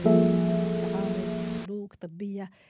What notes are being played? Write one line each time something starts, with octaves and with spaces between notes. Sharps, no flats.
F3 G3 A#3 G#4 A4 E5